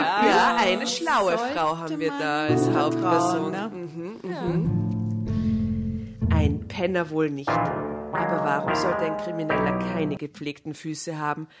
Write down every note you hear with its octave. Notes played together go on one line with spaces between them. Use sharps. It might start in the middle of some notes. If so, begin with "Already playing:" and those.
A#3 B4
B2 D3 E4 F#4
E3
A2 D3 F3
F1 G#2 A3
E2 G2 A#2 A3
A#1 A#2 D#3 E3 A#3 F4
D2
D#3 F#3 G#3 A#3
D#2 D#3 F3 E4 G4 F5
G#3
B1 D#4 E4 G4 C#5 A#5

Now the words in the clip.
ja, eine schlaue Sollte Frau haben wir da als Hauptperson. ne? Mhm, mhm. Ein Penner wohl nicht. Aber warum sollte ein Krimineller keine gepflegten Füße haben?